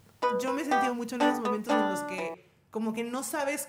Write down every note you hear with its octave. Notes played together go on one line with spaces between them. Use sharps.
B2 B3 B4
B4
B2 B3 G4
D3 G3 B3 D4
B3
D3 G3 B3 D4
E3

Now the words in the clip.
yo me he sentido mucho en esos momentos en los que como que no sabes